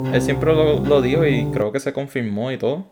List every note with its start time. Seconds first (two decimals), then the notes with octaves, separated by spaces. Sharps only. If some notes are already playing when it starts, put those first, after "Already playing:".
Already playing: C3
0.13 C2
0.33 C2
0.53 F3
0.73 G3
0.92 G4
1.13 D3
1.32 D4